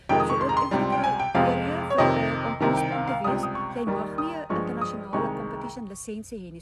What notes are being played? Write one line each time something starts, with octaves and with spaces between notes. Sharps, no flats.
F2 C3 D#3 G#3 G5
D#6
C#6
C6
A#5
C6
C#2 C3 G3
G5
G#5
G5
F2 C3 F3 G#3 F5
C#5
F2 C3 D#3 D#5
C2 C3 D#3 A#5
G5
F5
F5
C#2 C3 G3 D#6
D#6
C#6
D#2 D#3 G3
D#6
G2 F3 G#3 C#6
D#6
C2 C3 D#3 G#3 C#6